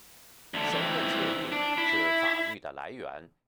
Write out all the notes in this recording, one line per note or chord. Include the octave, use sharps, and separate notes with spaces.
D2 D3
E3 C4
D4
E4